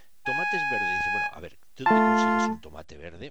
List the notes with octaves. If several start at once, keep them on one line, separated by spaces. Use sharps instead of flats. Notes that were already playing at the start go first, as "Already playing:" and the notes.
G#5
A3 F4 A5